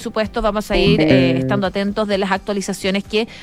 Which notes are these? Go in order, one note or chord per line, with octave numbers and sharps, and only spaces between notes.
F3
E2
D#3
C3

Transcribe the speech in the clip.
supuesto vamos a ir eh, estando atentos de las actualizaciones que